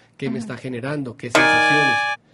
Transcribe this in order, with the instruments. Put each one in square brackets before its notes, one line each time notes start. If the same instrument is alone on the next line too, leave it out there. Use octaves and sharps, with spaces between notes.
[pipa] D#3 [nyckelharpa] D5 G#5